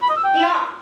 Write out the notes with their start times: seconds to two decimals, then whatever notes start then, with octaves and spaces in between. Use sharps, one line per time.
0.02 B5
0.09 D#5
0.17 E6
0.24 G5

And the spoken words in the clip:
第二，